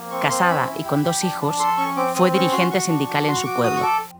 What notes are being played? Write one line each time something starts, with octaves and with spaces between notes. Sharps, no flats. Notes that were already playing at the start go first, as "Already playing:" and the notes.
Already playing: A#3
C4 C#6
C4 C6
C#4 B5
E4
G4
G4
D4
D4
A4 C6
C#4 C#6
C4 D6
C4 D#6
C#4 C#6
F#4 C6
F#4 C#6
D4
F#4
F#4 C6
C#6
F#4 D6
F#4 D#6
C#6
A4 D6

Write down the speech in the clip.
casada y con dos hijos, fue dirigente sindical en su pueblo.